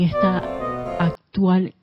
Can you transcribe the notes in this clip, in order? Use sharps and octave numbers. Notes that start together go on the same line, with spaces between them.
B2 D5
F#3 A3 C4 F4
B2 D#5
F#3 A3 C4 F4